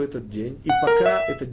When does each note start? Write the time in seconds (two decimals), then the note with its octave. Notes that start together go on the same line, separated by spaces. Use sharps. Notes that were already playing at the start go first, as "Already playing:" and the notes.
0.69 F#5
0.87 A#4
1.06 E5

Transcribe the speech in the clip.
этот день. И пока этот